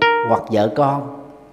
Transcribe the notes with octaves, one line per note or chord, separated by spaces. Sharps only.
A#4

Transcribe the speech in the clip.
Hoặc vợ con